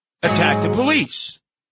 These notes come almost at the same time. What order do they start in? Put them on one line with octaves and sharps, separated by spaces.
G#3 F#3 G#2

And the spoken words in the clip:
attack the police.